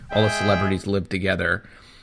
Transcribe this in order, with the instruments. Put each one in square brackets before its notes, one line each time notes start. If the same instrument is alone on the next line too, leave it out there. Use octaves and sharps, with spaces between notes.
[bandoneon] G#3 G#4 E5 [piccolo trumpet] G5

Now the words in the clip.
All the celebrities lived together.